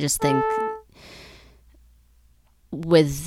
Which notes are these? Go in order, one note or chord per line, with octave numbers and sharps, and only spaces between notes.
A4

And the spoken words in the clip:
just think with